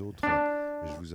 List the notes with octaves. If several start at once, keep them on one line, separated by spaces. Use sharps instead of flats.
D4